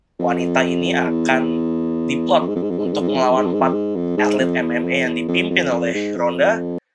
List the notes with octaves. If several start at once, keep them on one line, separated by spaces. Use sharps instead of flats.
F2
E2
E2
F2
G#2
F2
G#2
F2
G#2
F2
G#2
F2
G#2
F2
G#2
F2
G#2
F2
G#2
F2
G#2
F2
G#2
F2
E2
F2
E2
F2
F2
F2
G#2
F2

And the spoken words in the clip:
wanita ini akan diplot untuk melawan empat atlet MMA yang dipimpin oleh Ronda.